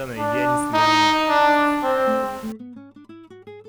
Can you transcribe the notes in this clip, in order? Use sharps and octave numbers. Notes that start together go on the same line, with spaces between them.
D4
D#4
D4
C4